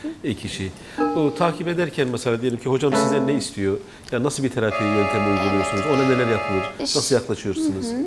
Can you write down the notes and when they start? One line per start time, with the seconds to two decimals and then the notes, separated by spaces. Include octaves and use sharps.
0.98 D4 A#4
2.92 C#3 A3 A4 B4
4.70 G#4 C#5 D5 E5 F5 G#5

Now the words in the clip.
e, kişi. O takip ederken mesela diyelim ki hocam sizden ne istiyor? Yani nasıl bir terapi yöntemi uyguluyorsunuz? Ona neler yapılır? Nasıl yaklaşıyorsunuz?